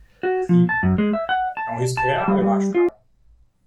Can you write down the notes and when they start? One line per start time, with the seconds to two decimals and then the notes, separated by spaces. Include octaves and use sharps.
0.23 F#4
0.49 F3
0.69 A5
0.83 F#2
0.98 G#3
1.13 E5
1.29 F#5
1.57 A5
1.97 A5
2.28 G3
2.42 G3
2.75 F4